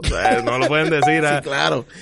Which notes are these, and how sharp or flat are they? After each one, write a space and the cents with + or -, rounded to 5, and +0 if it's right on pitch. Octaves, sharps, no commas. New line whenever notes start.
F#5 +35
F#5 -10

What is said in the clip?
O sea, no lo pueden decir a- Sí, claro.